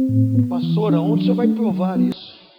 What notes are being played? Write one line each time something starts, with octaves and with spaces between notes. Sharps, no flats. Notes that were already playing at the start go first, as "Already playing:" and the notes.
Already playing: C4
A2
B3
E3
D4
F#3
A3
F#3
B3